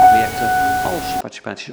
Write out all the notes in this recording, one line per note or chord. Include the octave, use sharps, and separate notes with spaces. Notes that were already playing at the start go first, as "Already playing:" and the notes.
Already playing: F#5